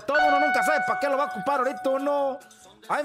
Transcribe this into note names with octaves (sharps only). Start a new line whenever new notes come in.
F#5 F#6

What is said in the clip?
todo. Uno nunca sabe para qué lo va a ocupar ahorita uno. Ahí